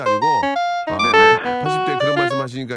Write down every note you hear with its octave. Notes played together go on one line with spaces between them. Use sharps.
C5
A#5
C#4
F5
D#4
D6
A4
B3
F#4
D5
F4
C#5